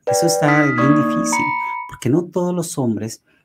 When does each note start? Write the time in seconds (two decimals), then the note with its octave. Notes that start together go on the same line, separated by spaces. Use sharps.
0.07 B4 D5 G5
0.48 D#4 D#6 F6 B6
0.78 A#3 D#4 D5 C#6 D#6 G#6
1.32 A#5 B5 C#7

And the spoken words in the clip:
Eso está bien difícil, porque no todos los hombres